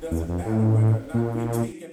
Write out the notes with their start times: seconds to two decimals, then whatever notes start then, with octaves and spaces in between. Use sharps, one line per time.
0.11 E2
0.29 F2
0.46 A2
1.14 A#2